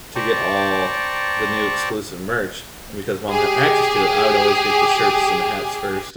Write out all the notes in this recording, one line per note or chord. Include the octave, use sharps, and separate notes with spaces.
C5 D5 G5 A5 A#5 C#6
G4 G#4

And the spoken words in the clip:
to get all the new exclusive merch. And because mom had access to it, I would always get the shirts and the hats first.